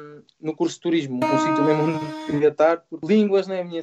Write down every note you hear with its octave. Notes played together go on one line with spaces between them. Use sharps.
D#4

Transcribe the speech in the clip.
no curso de turismo, um sítio mesmo onde queria estar, línguas não é a minha